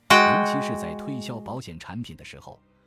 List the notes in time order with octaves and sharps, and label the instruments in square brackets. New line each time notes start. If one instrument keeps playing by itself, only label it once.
[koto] G#3 F#4 F#5 G5